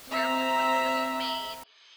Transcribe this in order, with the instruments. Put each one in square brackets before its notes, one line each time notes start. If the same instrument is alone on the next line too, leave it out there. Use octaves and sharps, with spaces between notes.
[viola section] C4 A#5 [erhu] E5